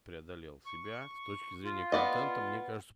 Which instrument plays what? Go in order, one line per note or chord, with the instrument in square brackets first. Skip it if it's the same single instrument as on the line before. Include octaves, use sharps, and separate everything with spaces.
[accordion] C#6
F4
[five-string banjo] B3 D5 D#5